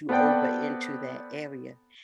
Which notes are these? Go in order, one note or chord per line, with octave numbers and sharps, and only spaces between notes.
B3 C4 A4 D5 F#5 G5